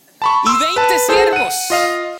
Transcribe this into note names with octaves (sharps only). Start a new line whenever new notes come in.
A5 B5 C#6
C6 E6
B4 A5
G#4 A4 C5 A5
F#5 D#7
F4 D#5 F5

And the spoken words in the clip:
Y 20 siervos.